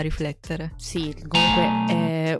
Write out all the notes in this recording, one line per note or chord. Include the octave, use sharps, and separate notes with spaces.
B1 A3 G#5 A#5